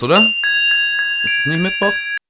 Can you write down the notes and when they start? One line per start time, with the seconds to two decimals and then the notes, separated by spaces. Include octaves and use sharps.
0.16 F7
0.44 G#6
0.71 G#6
0.99 G#6
1.27 D7
1.55 G#6
1.83 G#6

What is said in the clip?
Das, oder? Ist es nicht Mittwoch?